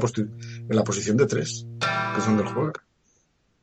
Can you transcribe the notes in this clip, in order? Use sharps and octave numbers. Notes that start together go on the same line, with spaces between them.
A#2
E3 G3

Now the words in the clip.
en la posición de tres, que es donde él juega.